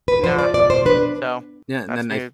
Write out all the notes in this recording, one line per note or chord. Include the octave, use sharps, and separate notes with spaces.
B4
F3 C5
D5
B2 D5
C5
D4 B4